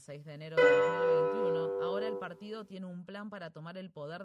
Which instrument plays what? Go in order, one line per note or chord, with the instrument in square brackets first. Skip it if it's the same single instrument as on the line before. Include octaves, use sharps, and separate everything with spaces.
[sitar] G2 B4